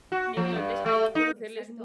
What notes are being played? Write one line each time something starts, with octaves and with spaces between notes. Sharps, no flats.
F#4
F3
G2
A3
D#4